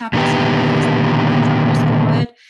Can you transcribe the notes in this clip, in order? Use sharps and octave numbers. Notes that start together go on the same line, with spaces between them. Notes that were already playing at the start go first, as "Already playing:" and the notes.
A#2 D3 D#3 B3 G4